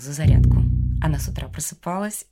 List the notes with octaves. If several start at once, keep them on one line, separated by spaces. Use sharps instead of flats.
F#1 B1